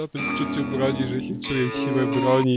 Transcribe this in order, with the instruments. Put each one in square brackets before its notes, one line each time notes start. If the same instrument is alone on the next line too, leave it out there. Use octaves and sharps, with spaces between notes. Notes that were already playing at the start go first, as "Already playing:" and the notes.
[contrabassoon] E1 [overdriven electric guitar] F#2
[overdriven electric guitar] A2
[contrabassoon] C#3
[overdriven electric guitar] C#2 A#5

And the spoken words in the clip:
o tym czuciu broni, że się czuje siłę broni